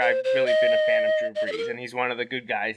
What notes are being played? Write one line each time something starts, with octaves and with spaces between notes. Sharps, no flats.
C5
C5
D#5
D#5
D5
A4
A#4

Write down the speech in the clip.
I've really been a fan of Drew Brees, and he's one of the good guys